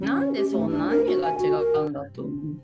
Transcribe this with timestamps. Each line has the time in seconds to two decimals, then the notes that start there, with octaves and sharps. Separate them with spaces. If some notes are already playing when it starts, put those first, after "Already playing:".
0.01 C#4
0.36 G4
0.52 A3
0.69 D4
0.90 A#4
1.07 F#4
1.23 G#5
1.38 F#4
1.58 A#4